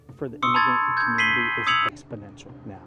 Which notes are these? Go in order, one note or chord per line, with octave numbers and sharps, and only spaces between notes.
C6 C#6 D#6 E6 C#7
A5 B5 C6 G#6 A6
G6 G#6
B6 C7 D#7 F#7 G7
D#6 E6 G#6 C#7 F7 F#7